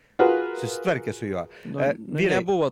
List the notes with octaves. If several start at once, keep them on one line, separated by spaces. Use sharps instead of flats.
F4 F#4 G#4 A#4 B4